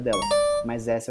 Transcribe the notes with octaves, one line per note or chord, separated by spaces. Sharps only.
C#6
A#5
D5